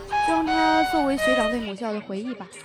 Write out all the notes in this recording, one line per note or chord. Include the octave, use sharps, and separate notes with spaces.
G#5
F#5
D#5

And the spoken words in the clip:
就让它作为学长对母校的回忆吧。